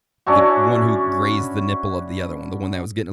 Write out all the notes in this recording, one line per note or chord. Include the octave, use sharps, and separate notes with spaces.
C#4 D4 E4 F#4